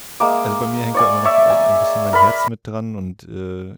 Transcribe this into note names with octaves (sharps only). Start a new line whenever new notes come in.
G#3 A#3 D6
C#5 D5 G#5
C#5 D5 E5
G#5
A#4 B5